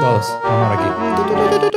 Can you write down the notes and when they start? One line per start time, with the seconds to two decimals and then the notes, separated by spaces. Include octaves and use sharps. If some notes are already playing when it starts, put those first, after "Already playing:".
Already playing: A#4
0.10 F#3
0.27 A#2
0.44 A#2 G4
0.60 F#3 F#4
0.77 F#2 E4
0.89 F#4
0.95 F#3
1.00 E4
1.12 F#2 F#4
1.23 G4
1.29 D3
1.35 G4
1.45 D5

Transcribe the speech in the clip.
Todos, amor aquí.